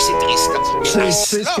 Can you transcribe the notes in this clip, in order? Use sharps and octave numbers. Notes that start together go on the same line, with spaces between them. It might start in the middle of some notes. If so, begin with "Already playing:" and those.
Already playing: E2 B4
E3
E2
C#5
C#3 B4
D#2
A#4
G#3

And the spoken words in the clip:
c'est triste. Mais tu sais,